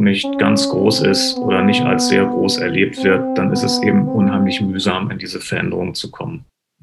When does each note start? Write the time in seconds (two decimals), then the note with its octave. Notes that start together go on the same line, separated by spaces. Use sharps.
0.24 C#4
0.79 C4
1.34 B3
2.98 C4
3.51 B3
4.07 C4